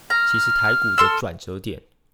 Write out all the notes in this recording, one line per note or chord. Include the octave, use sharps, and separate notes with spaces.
A#5 F6
A4 C6 E6